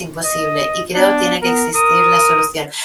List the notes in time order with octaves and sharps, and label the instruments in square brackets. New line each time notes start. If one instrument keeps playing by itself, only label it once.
[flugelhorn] D#5
[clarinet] B3 [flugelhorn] D4
[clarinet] B3 [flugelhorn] A#4
[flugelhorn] A#4 [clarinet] D#6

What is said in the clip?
imposible y creo tiene que existir la solución.